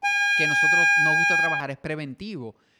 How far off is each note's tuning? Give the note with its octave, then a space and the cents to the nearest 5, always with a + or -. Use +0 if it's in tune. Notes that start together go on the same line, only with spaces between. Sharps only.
G#5 -40